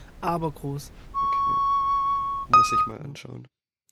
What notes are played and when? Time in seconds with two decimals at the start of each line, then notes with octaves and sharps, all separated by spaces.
1.15 C#6
2.53 D#6